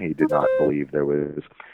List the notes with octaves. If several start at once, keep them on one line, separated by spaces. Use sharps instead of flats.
D#4
C5
C5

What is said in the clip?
He did not believe there was